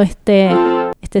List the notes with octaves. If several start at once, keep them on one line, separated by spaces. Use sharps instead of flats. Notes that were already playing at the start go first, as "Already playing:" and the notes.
F3 C4 F4 A4